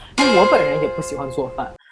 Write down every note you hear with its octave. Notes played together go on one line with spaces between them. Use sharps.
F4 G#4 C5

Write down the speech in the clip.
因为我本人也不喜欢做饭，